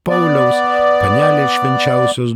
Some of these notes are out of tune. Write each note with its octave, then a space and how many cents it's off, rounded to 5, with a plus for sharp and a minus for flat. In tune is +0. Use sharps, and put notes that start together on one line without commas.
B3 +0 D5 +0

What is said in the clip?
Pauliaus, panelės švenčiausios